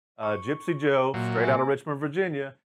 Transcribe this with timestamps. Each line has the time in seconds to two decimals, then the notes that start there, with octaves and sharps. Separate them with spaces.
0.23 C#6
1.14 A#2 F#3 A#3
1.40 E5 G#5